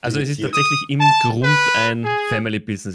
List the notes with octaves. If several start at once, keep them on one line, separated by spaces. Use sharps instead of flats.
D#6
A5
B4
G#4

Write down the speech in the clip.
Also es ist tatsächlich im Grund ein Family Business.